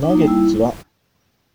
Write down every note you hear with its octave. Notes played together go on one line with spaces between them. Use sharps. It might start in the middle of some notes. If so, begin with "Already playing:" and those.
D4
D#4
A#3
G3
E4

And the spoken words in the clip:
ナゲッツは、